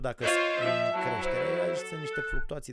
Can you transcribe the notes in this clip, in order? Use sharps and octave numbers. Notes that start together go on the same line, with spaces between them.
F4 C5 C#5 D#5
F3 E5
F#3 E4 A5
C5
A4
F#6